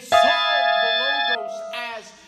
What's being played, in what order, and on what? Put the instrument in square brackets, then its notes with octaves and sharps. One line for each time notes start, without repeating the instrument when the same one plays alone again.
[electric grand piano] E5 F5 D#6 [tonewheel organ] G#5 A6